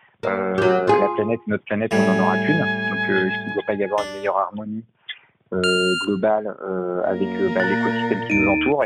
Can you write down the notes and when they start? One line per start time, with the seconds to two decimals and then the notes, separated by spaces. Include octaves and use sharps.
0.23 A#3
0.58 F#3 G4
0.87 F4 G#4
1.91 A2 G3 G#5
3.98 D4
5.64 F6
7.06 F#2 A#3 A#4
7.60 A#2 A#5 F#6 A6
8.30 D2 D#4 D7 D#7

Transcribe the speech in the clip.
la planète, notre planète, on n'en aura qu'une. Donc, est-ce qu'il ne doit pas y avoir une meilleure harmonie globale avec bah, l'écosystème qui nous entoure?